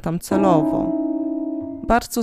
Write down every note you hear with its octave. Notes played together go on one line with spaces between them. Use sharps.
C#4 D#4 E4